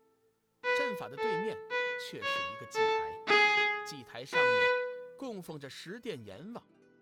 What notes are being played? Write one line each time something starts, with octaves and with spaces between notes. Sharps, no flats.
B4
A4
B4
C#5
A4
G#4
B4